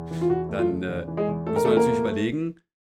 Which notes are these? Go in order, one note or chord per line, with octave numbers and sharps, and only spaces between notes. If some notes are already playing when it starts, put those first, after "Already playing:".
Already playing: E2
E3
F4
E2 F#4
A3
F4
C#3
E2
E3
G#3 G#4
E2
A3 A4
A#4
E2 A3 A4
A#3 A#4
A3
A3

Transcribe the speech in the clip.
dann äh, müssen wir natürlich überlegen,